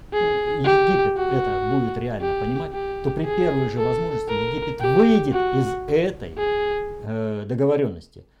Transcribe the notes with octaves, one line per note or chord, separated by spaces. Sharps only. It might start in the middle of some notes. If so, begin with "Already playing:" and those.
G#4
G4
F#4
G4
G4
G#4
A4
A#4
G4
F#4
G#4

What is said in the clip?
Египет это будет реально понимать, то при первой же возможности Египет выйдет из этой э, договоренности.